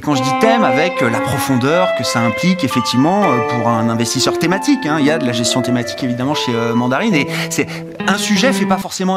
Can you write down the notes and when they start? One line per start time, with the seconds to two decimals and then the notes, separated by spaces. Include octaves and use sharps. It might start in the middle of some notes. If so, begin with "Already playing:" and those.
0.13 C4
0.65 C5
1.07 C#4
1.69 E5
2.03 C5
2.71 A5 D6 F#7
3.22 D3 D6 B6 D7
4.05 F4
4.48 C4 A5
4.83 B2
4.99 A#3 E4 F4 D#5
5.45 F4 F#4 C#5 E5
5.83 G2 D5
6.32 A4 B5
7.12 E3
8.00 G#3
8.36 G3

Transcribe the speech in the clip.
quand je dis thème, avec la profondeur que ça implique effectivement pour un investisseur thématique, hein, il y a de la gestion thématique évidemment chez Mandarine, et un sujet fait pas forcément